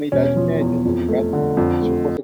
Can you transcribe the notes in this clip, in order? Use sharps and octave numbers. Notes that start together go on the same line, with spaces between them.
E1 C#4
F3
E2
F2
A3
D3
F2
A3